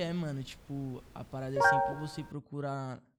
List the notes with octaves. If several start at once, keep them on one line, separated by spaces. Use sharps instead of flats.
A#4 C#5 G5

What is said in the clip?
é, mano. Tipo, a parada é sempre você procurar